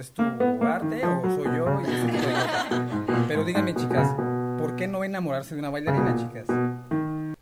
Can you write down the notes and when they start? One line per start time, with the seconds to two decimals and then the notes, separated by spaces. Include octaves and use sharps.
0.19 A#3
0.40 B3
0.61 A#3
0.82 D#3
1.03 F3
1.24 F#3
1.46 B2
1.66 C#3
1.88 B2
2.01 A#2
2.15 B2
2.71 B2
2.92 G#2
3.08 B2
3.13 A#2
3.34 G#2
3.55 G#2
3.76 B2
3.90 B2
3.97 C#3
4.18 B2
5.87 C#3
5.97 B2
6.07 A#2
6.49 B2
6.91 D#3